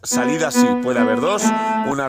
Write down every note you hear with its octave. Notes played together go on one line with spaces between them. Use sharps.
B3
B3
B3
A3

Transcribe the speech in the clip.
salidas sí, puede haber dos, una